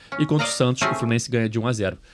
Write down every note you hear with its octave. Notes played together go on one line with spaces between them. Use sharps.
C#4
D5 D#5 F5 A#5
A3 C4 C#4 G#4 G#5